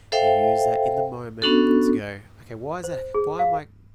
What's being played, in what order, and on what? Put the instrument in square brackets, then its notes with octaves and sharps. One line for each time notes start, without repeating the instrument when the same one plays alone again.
[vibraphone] A4 C5 E5 F5 G5
B3 C#4 D4 F#4 A4
[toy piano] C5
G#4
F5